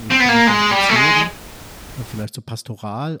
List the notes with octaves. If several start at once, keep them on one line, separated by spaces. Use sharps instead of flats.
C4
B3
A#3
G#3
G3
A3
G#3